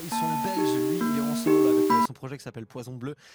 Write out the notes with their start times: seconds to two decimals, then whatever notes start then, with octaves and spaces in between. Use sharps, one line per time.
0.12 A#3 A5
0.57 D#4 G4
1.01 A#3
1.46 D#4 G4
1.90 A#3 B5